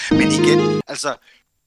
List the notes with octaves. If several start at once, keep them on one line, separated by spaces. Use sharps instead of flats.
G#2 D#3 A#3 D#4
F4
G#4